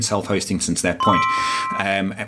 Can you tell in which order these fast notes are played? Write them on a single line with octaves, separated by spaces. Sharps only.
C6 E6 D6 B6 D7